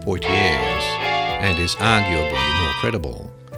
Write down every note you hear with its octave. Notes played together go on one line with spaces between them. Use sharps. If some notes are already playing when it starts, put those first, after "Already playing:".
E4 F#4 A4 A#4 E5 F5
D4 A4 C#5
F#4 G#4 D5 F5
C#5 E6
A4 C5 F5
A#5 B5 D6 D#6 G6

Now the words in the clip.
Poitiers, and is arguably more credible.